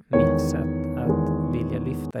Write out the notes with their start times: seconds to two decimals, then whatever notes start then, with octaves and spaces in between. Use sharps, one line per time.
0.13 E2 D#3 G#3 C#5
1.05 E2 D#3 G#3